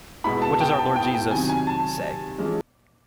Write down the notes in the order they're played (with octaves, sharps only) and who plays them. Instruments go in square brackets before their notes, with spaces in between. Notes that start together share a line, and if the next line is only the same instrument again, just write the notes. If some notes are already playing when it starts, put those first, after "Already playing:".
[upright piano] B2 G#3 B3 E4 [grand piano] B5
[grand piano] A5
G5
A5
G5
G5
[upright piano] C3 D#3 F#3 [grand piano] G#5
[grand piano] G#5
A5
[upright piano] E3 G#3 C#4 F4